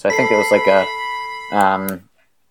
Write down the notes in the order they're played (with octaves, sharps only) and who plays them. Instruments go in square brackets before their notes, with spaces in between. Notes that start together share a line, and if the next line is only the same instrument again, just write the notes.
[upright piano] A4 [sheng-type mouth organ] B5 [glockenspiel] B6 C7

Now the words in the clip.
So I think it was like a, um,